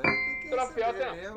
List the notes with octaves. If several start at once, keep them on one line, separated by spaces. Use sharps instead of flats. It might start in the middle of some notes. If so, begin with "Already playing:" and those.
C7 D7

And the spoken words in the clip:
Ele tem que Troféu tem. mesmo.